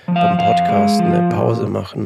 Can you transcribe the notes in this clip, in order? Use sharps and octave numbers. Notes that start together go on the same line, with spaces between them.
F3
F5
F2 F5
G#3
F3
A#2